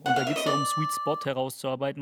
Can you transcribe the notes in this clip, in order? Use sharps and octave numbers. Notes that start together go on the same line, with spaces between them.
F#5
F5
E5
D#5
D5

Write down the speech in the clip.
Und da geht es darum, Sweet Spot herauszuarbeiten.